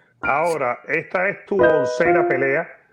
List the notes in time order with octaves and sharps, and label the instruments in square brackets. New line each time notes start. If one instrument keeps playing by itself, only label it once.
[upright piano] F6 D7
B4 D#5 G6
F4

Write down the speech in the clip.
Ahora, esta es tu oncena pelea,